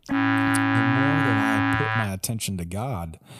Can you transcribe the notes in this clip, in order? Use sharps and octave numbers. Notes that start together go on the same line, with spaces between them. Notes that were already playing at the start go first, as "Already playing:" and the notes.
A2 C#4